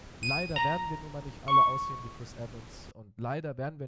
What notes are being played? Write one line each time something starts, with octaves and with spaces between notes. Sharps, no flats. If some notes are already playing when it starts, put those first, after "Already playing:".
D#7
A#5
C#6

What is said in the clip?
leider werden wir nun mal nicht alle aussehen wie Chris Evans und leider werden wir